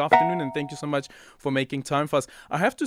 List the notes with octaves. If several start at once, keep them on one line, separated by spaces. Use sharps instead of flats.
E5 F#5 A#5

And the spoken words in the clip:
afternoon afternoon, and thank you so much for making time for us. I have to